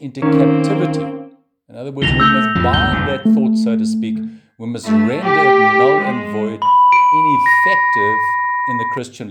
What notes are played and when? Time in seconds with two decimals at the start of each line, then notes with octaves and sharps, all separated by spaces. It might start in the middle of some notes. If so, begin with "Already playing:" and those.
0.22 D#3 A#3 C4 C#4
2.02 C2 D3 E3 A#6 F7 G7
2.20 A3 E6 G6 G7
2.55 F2 A#2 F3
2.73 D2 G2 B2 G6 G7
2.90 E1 G2
3.25 A3
4.85 A3
5.23 G4
5.99 G#3
6.62 B5
6.92 D7
7.46 A#6